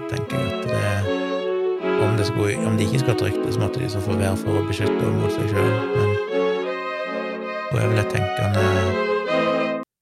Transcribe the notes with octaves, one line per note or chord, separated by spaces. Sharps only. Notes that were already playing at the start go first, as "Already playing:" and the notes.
Already playing: E4 G#4
F#3 A3 C4 C#5 E5
C5 D#5
F#3 C#4 A4 C#5
F#4 A4
F#3 C#4 E4 G#4
E4
E3 A3 C4
D#4 F#4
E3 A3 C4 D#4 F#4
E3 A3 C#4
E4 G#4
F#3 A3 C#4 E4 G#4
E4 G#4
F#3 C#4 G#4 C5
G#4 C5
F#3 C#4 A4 C#5
C5 D#5
F#3 A3 C#4
C5 D#5
F#3 A3 C4 C5 D#5
D#5 F#5
F#3 A3 C#4 C#5 E5
G#4 C5
E3 A3 C4 C5 D#5